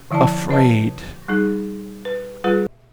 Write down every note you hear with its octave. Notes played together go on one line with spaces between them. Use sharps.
D3 F3 E4 D5 A5
B4 C#5 D#5 A5
G3 D#4 G#4
B4
G3 F4 G#4 B4